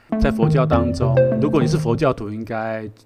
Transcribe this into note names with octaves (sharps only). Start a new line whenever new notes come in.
A3
D#3
F2 D5
C3
C5
A3
D#3